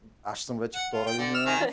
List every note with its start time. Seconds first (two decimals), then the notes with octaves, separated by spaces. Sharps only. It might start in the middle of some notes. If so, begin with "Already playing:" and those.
0.74 F#5
0.93 F4
1.06 G5
1.18 D3
1.34 E6 F6
1.46 D#3 G#4 A#5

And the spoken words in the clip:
Аз съм вече втора линия.